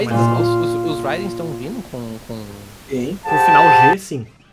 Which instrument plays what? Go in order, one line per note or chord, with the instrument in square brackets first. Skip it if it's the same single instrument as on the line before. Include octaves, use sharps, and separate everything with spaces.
[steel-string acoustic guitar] A#2 F4
[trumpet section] G4 G#4 C5 F#5 A5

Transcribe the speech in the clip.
atual? os, os, os Ryzen estão vindo com. com... Hein? com final G, sim.